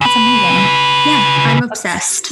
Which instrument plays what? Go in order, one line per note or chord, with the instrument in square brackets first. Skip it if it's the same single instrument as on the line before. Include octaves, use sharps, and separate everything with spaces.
[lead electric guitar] C#3 B4